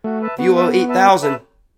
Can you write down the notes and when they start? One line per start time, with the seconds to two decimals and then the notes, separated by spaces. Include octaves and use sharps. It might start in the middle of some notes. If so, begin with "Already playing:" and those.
0.04 A3 F#4
0.21 B4 E5 A5
0.38 B3 F#4
0.55 B4 E5 A5
0.72 F#4
0.89 B4 E5 A5
1.04 F#4
1.22 B4 E5 A5